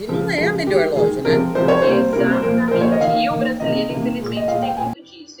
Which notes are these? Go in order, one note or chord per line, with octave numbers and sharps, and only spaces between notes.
C#3 F3 G#3
C#3 F3 G#3
D#3 G#3 G4
D#3 G#3 G#4
C3 F3 G#3 A#4
C3 F3 G#3 C5
C#5
C3 G3 A#3 C5
C3 G3 A#3 A#4
C5
A#2 F3 A#3 A#4
A#4
A#2 F3 A#3 C5
C#5
D#5
D#3 A#3 F5
D#3 A#3
C3 D#3 A#3 D#5
C3 D#3 A#3
A#2 G#3
D#5
A#2 G#3 F5
G5
A#2 G#5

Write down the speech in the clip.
E não é a melhor loja, né? Exatamente. E o brasileiro, infelizmente, tem muito disso.